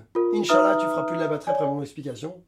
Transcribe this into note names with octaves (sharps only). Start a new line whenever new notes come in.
F4 A#4
D#4 B4 E5 A#5 D#6 F6
C#5 D5 G#5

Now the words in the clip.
Inch'Allah, tu feras plus de la batterie après mon explication.